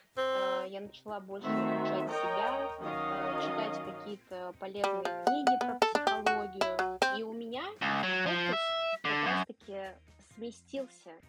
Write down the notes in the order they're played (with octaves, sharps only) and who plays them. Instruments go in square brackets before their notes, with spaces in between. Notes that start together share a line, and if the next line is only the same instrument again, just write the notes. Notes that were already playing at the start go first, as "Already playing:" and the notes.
[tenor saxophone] C4
[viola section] D#3 A3 C4 F#4 E5
A#4 C#5 D#5 G5 A#5
D#3 F#3 C#4 D#5 F5
[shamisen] G3
F3
F#5
F#5
B3
A4
D4
G4
F#4
E4
F#3
C4
[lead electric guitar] C#2
F#3
F3
E5
D3
F#2